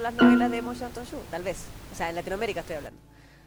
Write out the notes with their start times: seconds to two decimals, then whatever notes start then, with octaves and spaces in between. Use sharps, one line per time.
0.19 B3 F4 F6 F#6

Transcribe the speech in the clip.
las novelas de Mo Shu, tal vez. O sea, en Latinoamérica estoy hablando.